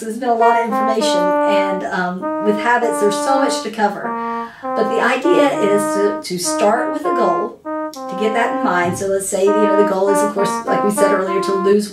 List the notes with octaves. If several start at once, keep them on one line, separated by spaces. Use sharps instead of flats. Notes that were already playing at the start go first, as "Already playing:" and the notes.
A#4
C4
D4
D#4
D4
A#3
C4
D4
D#4
D#4
D#4
F4
D#4
C4
D#4
D4
A#3
C4
D4
F4